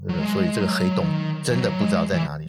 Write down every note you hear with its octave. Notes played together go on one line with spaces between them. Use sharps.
F#3
G#3
F#3
D#3
E3
F#3
G#3
E3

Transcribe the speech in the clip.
这个所以这个黑洞。真的不知道在哪里。